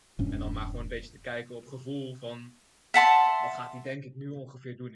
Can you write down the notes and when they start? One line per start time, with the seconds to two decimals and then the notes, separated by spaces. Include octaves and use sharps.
0.19 E1 G2 C#4
2.94 E5 F#5 A5 C6